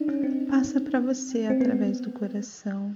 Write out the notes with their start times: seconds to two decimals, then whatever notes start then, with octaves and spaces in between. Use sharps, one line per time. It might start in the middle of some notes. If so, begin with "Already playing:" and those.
Already playing: D4 D#4
0.08 C#4
0.23 C4
1.50 C4
1.60 B3